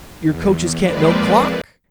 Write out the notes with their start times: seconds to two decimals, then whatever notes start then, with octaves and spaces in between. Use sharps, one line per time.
0.18 E2
0.77 F3 G#3 A#3 C4 B4 D5